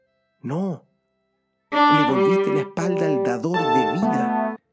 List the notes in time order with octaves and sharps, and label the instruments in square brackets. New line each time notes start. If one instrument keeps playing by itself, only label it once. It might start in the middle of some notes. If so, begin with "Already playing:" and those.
[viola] D4
G3
[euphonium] G3
[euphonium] D#2 [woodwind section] A4 [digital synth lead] A5
[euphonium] B2 [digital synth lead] A3 [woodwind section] B3